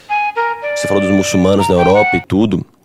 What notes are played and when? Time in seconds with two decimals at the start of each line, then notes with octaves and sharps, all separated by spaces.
0.09 G#5
0.36 A#4
0.62 D5
1.59 A#5
1.77 G5
1.94 F#5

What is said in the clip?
Você falou dos muçulmanos na Europa e tudo.